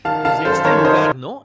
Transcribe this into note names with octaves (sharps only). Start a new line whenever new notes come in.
D#3 F5 A5
D#3 F5 A5
F#2 A4 C5
D#3 A#4 C#5
D#3 C5 D#5